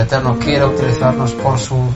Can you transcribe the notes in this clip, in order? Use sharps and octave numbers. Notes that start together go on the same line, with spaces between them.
A#3
D#4
F2
D#3
A#3
F4
G#2